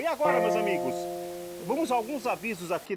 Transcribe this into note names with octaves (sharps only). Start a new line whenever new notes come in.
F3 D#5